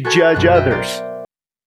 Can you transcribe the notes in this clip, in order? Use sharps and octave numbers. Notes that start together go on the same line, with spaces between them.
F#4 A4 B4 G#5 C#6 F#6
B1 F#2 D#5 F#6
D#5 E5 G5
A#4 C5 D5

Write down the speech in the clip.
judge others.